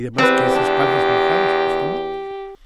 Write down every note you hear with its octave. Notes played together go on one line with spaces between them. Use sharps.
E2 C4 G4 B4
D4